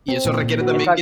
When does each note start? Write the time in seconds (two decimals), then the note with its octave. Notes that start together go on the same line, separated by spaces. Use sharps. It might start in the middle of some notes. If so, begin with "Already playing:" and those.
0.08 C4
0.25 A#2
0.44 A#2
0.61 F#4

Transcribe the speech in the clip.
Y eso requiere también Exacto.